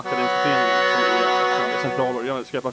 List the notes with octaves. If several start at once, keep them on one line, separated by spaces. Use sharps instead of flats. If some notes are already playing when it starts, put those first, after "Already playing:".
F#3 B3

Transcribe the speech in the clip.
Akademiska föreningen som är ett Ja. centralår. Jag ska bara